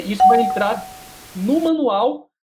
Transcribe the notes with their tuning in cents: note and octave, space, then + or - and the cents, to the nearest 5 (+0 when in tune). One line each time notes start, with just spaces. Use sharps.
F#5 +25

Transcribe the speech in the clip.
Isso vai entrar no manual